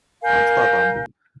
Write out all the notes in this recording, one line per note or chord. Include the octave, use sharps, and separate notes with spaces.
A#4 F5 G#5 G6